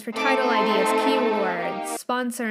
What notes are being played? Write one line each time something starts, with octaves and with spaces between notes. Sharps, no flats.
A3 C4 D#4 A4 D6
C6
A#3 D#4 G4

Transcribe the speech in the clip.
for title ideas, keywords, sponsor